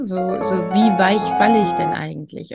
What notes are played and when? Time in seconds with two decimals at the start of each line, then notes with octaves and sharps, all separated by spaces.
0.17 F5
0.29 D5
0.40 G#2 A4 C#5
0.71 F#5
0.82 F3 F5 G#5
1.02 F5 G#5
1.22 F2 G#5
1.31 F#5
1.40 F5 G#5
1.63 F3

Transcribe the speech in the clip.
So, so wie weich falle ich denn eigentlich?